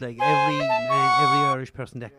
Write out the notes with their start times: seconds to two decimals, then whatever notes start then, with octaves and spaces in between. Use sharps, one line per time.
0.20 C5 G#5
0.60 E5
0.69 A5
0.90 C#6
1.00 F#5